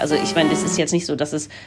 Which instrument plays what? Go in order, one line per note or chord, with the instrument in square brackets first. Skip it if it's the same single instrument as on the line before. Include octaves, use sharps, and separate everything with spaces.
[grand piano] F#3 G#3 [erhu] G4
[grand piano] F#3 G#3 [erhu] F#4
[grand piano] F3 G3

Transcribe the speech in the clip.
Also ich meine, das ist jetzt nicht so, dass es,